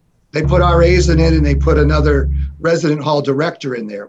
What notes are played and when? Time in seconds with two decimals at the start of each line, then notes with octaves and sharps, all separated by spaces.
0.43 C#2 C#3 E3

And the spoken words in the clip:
they put RAs in it and they put another resident hall director in there.